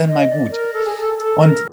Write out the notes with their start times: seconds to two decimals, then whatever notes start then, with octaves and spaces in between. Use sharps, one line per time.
0.08 D#5
0.30 D5
0.51 A#4
0.74 A4
0.85 G#4
0.96 A4
1.18 A4
1.40 A#4